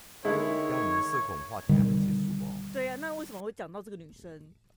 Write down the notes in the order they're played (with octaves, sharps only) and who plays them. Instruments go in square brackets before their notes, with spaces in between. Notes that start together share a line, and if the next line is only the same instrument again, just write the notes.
[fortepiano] D3 G#3 E4 [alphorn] D#3 [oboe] C#5
[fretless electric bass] B2 D3 D#3 G3